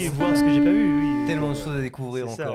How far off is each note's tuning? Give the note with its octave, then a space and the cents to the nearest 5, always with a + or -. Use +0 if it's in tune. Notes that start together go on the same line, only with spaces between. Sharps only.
D4 -15